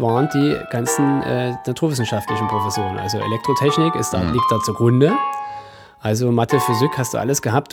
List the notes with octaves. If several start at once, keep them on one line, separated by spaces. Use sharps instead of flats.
G5
E5 F#5
F#5
F5
E5
E4 G4 A#4 C#5 G5 A5
G5 A5
A#5
A5
G#5 A#5
F#4 A4 D5 C6 D6
D6
B5 C#6
F#5 G#5
G#5 A#5
A#5 C6
B5 C#6
F#4 A4 D6
D#6
C6 D6
G#4 C#5
F#4 A4 C#5 C6
B5
A#5 C6